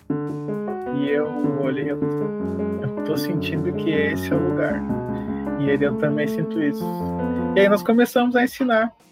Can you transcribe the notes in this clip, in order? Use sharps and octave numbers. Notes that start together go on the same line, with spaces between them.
D3
D3
G#3
F#4
B3
B3
B3
D3
D3
D3
D3
G#3
F#2
G#3
G#3
D4
D3
F#2
D3
G#3
F#2
F#2
D3
D4
C#2
B2
C#2
C#2
D4
C#2
A3
A3
A3
A3
A3
F3
F2
B3
F3
F3